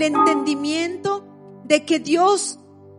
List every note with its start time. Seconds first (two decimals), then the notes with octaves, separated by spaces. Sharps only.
0.14 D4 G4 A5 D#6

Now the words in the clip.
entendimiento de que Dios